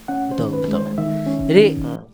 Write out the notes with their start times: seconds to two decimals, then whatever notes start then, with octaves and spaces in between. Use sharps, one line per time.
0.08 C#4 F#5
0.31 C5
0.38 D#3
0.53 B4
0.68 G#3
0.75 C5
0.98 D#3 E5
1.27 C#4
1.57 D#3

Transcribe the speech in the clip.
Betul, betul. Jadi Hmm.